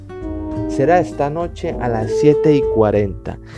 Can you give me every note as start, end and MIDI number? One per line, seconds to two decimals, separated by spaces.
0.23 1.21 44
0.23 1.21 63
1.63 2.03 39
1.63 2.03 47
2.08 2.84 69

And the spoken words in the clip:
será esta noche a las 7 y 40